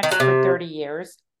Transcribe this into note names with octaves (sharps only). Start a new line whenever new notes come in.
D#3
F#3
C3